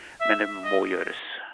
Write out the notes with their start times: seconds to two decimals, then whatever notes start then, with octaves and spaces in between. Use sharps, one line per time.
0.21 E5
0.64 D#5